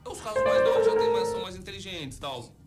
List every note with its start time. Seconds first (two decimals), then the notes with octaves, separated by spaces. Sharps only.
0.36 C5
0.46 D5
0.55 C5
0.66 A#4
0.76 A4
0.86 A#4
0.96 A#4